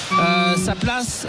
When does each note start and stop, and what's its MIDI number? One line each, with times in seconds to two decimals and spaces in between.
0.11 0.78 54
0.11 0.60 86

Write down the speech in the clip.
euh, sa place.